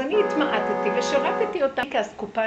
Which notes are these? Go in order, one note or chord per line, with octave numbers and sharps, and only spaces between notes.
F#3 G#3 B3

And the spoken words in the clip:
אני התמעטתי ושירתתי אותם כאסקופה